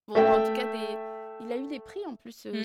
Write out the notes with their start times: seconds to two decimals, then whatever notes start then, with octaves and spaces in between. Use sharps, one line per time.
0.15 A3 E5 G5